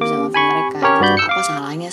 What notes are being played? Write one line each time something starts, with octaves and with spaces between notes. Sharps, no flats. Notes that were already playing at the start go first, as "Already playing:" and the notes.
A#3 D6
G#5 B5 C#6
C#4 G4 A#4 C#5
G2 F#4 D5 B5 G6
E6 G6 C#7
F5 D6